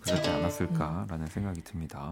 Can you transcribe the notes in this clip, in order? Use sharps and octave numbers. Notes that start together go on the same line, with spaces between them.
D#4
E4
D3